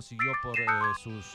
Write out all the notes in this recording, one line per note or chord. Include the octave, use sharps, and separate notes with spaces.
E6 A6 B6 C7 D7
D6 A6
A6 A#6 C7 D#7 E7
A5 D#6 E6 F#6 G6 C#7
C6 D6 G#6